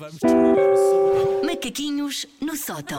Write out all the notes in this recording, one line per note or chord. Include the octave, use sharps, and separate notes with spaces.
B3 E4 G4
C5 C#5